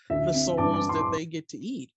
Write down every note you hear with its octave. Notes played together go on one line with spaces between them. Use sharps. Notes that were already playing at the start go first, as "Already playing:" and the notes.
D2 E5
C4
G2 A5 D6
A5 D6
G2
C6
D6